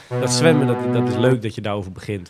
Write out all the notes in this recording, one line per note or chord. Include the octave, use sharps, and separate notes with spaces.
B2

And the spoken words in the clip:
Dat zwemmen, dat, dat is leuk dat je daarover begint.